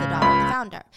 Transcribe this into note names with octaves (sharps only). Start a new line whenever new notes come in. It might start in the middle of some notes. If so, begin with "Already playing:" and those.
Already playing: C#3
C#2 B5